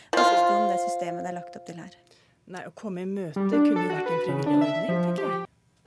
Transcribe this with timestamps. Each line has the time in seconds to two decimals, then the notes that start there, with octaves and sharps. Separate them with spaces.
0.13 F3 F4
3.36 G3
3.53 D4
3.76 A4
3.90 F#4
4.06 B4
4.29 C#3
4.46 D4
4.61 E5
4.89 F3
5.18 G4